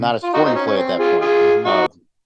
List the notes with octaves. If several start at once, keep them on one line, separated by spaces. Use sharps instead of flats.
F4
D#4 F#4
C4 D#4
C#4
C#4
C4
F4 G#4
F4 G#4
D#4 F#4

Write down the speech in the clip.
not a scoring play at that point. Mm-hmm. Uh,